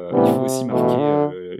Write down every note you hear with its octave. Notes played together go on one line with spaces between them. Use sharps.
A2 C3 E3 G3 B3 D4
A1 G2 B2 E3 A3
D3